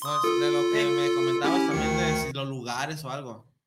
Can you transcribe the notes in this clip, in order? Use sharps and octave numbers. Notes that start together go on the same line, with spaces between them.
C6 D#6
F4 A4
C#4 E4 G4
D2 D#3 C#7